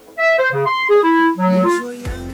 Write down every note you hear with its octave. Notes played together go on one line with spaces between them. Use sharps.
E5
C5
C#3
C6
G#4
E4
F#3
F4